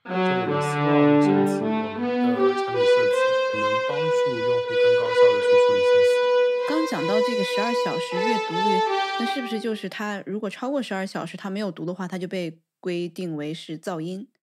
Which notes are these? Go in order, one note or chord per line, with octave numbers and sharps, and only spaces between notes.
F#3
D3
G3
A3
B3
G4
B4
C5
C5
B4
B4
B4
B4
C5
B4
A4
A4
G4